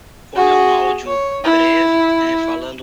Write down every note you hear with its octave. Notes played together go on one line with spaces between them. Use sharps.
F#4 G#4
C#5
E4